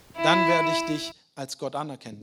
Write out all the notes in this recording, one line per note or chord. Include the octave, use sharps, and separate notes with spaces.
E4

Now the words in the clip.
dann werde ich dich als Gott anerkennen.